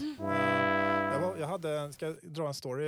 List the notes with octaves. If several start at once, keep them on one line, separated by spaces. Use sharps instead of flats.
G2 E4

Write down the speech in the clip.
Uh, jag, var, jag hade, ska jag dra en story?